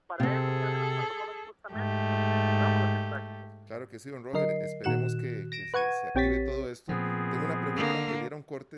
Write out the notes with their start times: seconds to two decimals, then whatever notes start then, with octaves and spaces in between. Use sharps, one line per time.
0.20 C3 C4 G#4 A4
1.73 G#2 A3 G4
4.33 D3 F#3 A#4 D#5 C7
4.84 A#2 D#3 F#4 F#6 E7
5.52 A#6 D7 E7
5.74 B4 F#5 C#6 G#6 D#7
6.15 A#1 C4 G4 C#5 A6 B6
6.89 A#2 F3 B3 C4 G#4
7.77 D3 A#3